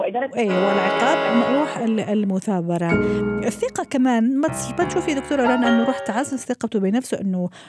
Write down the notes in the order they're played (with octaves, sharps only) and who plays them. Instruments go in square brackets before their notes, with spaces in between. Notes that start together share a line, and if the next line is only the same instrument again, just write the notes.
[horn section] D#3 E3 F#3 G#3 C#4 B4
[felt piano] B1 G#3 F6 C#7
[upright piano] C2
D2
E5 A5 A#5 F6
G4 C#5 F6 A#6 G7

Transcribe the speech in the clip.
إيه والعقاب روح المثابرة. الثقة كمان ما تشوفي دكتورة رنا إنه روح تعزز ثقته بنفسه إنه